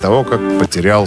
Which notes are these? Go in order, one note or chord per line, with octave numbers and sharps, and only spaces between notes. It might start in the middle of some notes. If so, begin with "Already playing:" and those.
Already playing: G4
G3 B3 D4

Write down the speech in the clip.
того, как потерял